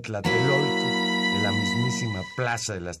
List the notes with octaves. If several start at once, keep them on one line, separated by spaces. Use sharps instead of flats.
F#3 A#3 E4 B5 B6